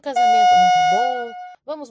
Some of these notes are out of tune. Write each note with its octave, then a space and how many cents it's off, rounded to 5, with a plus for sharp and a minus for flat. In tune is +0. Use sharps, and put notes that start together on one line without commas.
F#5 -35